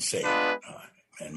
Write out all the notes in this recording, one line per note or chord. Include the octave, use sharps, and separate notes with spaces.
G#3 B3 D4 F4 B4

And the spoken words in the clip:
say, and